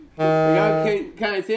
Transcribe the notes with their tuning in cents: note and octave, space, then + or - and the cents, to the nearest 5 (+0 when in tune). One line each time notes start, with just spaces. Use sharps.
D#3 +30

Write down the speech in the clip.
Like I can kind of see.